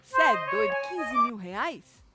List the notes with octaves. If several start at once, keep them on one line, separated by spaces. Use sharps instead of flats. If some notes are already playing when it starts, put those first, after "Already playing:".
C5
D#5
C#5
G#5
D#5
D6